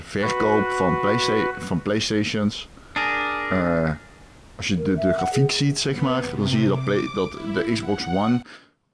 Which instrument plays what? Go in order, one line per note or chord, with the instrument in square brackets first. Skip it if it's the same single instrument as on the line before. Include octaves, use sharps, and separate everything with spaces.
[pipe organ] F#4 B4
[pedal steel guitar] D4 G#4 A#4
[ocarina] A#4
E5
F#5
G#4
[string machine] B3
C3
D6
E4
F#5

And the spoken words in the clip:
verkoop van, Playsta van PlayStations eh, als je de, de grafiek ziet, zeg maar, dan zie je dat, play, dat de Xbox One